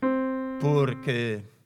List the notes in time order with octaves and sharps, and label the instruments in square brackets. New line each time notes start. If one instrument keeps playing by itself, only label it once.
[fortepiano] C4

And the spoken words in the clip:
Porque